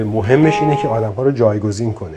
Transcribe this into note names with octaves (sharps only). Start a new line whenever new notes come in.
B3
G#3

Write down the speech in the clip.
مهمش اینه که آدم ها رو جایگزین کنه.